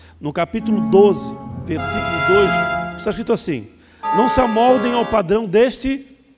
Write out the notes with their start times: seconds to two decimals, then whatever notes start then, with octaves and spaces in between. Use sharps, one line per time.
0.60 F1 A3 C#4
1.46 F#1 E2 C3
1.77 E4 G#4 F5
2.31 D2 F3
4.03 G#3 G4 A4 C#5 A5 D6 D#6
4.68 C#2 G#3 C#4 G#5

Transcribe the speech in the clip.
no capítulo 12, versículo 2, está escrito assim: Não se amoldem ao padrão deste